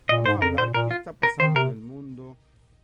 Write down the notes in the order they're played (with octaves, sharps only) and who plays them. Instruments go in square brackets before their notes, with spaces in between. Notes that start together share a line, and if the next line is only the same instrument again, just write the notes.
[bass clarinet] A#2 [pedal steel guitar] D#5
[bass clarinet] G#2 [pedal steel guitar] C5
[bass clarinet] G#2
[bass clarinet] F2 [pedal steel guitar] A#4
[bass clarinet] A#2 [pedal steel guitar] C5
[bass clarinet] A#2 [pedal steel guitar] A#4
[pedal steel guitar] F4
A#4
[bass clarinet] D#3 [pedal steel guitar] C5
[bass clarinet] C3 [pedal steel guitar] A#4